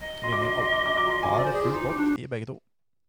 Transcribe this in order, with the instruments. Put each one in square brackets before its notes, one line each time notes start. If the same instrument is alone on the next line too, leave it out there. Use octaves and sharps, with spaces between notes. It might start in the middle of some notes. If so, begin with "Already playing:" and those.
Already playing: [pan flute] D#5 [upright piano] A#5
[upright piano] C6
D6
C6
C6
D6
D6
D6
A#5
C6
G#5
[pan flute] D5 [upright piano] D6
[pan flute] C5
G#4
F4
[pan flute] D#4 [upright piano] C6
[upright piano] D6
[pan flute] D4